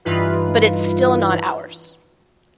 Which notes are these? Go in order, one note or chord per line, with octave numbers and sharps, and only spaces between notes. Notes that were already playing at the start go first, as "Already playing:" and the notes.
G2 E3 D#4 F4 B4